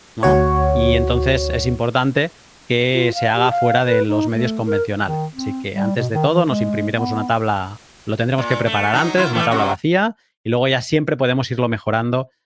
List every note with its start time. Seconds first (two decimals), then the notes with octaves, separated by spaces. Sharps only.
0.23 D2 F#4 C#5
2.94 F4
3.14 F5
3.35 G4
3.50 F5
3.85 B4
4.08 D#4
4.34 A3
4.67 A#4
5.04 D#3
5.34 C4
5.74 G3
5.96 B2
6.13 D#3
6.29 E3
6.50 G#3
6.97 B3
8.38 A#2
8.66 A3
8.93 F#3 D#4
9.17 E4 F4
9.33 E3 A3
9.51 F#2 C3 F#4